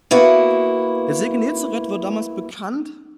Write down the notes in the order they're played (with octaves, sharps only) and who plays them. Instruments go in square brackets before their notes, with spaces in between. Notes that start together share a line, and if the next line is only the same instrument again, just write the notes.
[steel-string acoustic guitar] A#3 B3 E4 F#4